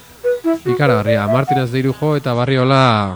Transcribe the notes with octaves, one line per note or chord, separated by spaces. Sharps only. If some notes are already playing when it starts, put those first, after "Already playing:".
B4
E4
F#4
B4
D5
E5
F#5